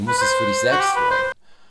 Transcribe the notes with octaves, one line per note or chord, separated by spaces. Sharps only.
B4
B4
C5
F#4
G4
B4
C5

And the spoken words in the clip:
musst es für dich selbst wollen.